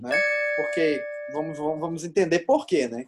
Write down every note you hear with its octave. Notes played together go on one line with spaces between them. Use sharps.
D5 G#6 C#7